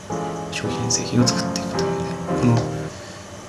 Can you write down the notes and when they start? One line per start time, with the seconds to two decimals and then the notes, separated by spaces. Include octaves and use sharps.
0.10 E3 G#3 C#4 F4 A4
0.64 E2 C3 E3 G3 B3
1.18 F#2 C#3 F3 A3
1.72 F2 C3 E3 G3
2.27 D#2 D#3 G3 C4 F4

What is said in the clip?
商品製品を作っていくというね。この、えー、